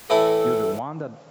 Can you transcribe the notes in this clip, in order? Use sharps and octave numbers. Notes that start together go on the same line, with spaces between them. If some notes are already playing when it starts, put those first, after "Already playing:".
A2 E3 A3 E4 A4